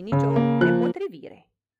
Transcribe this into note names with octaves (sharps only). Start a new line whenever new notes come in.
C#3
A#3
F3 F#6